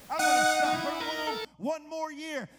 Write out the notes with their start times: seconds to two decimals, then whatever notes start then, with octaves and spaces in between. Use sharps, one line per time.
0.19 D#4 F#5
0.65 D#4
0.74 E4
1.00 A#4
1.27 A4